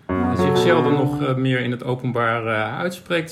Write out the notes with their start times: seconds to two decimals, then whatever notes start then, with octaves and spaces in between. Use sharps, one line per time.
0.09 F#2
0.16 B3
0.23 F#2
0.39 F#3 A4
0.55 B2
0.69 B2
0.85 D3 A4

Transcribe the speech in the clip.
zich zelden nog meer in het openbaar uh, uitspreekt.